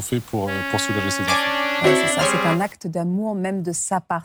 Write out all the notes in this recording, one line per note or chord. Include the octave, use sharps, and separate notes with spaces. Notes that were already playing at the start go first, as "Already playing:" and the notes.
C#4
D5 G#5 A5 C#6 D6
C4 E4 F#4 C#5
G3 C4 G#4 C#5 C6 F6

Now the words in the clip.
fait pour, euh, pour soulager ses enfants. Oui, c'est ça. C'est un acte d'amour même de sa part.